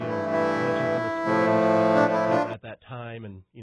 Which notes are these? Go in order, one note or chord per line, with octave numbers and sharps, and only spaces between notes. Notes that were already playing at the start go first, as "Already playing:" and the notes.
Already playing: G2 E3 A3
E4
E4
A2 F3 A3
D4
E4
D4 F4